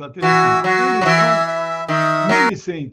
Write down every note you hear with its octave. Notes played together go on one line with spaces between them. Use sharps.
E3 F#4
F#3 F#4
F#3
E3 E5
E5
D#3 E5
F#3 A#4